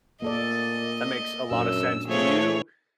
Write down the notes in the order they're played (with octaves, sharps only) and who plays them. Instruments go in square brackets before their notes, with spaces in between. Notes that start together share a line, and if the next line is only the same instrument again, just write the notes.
[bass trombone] A#2 [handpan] A#3 A4 D5 [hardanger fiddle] D#5
[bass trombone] F#2 [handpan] A#2 D4 [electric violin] E6
[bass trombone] F3 [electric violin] A3 C#5 [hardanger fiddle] G#4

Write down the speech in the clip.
that makes a lot of sense. Do you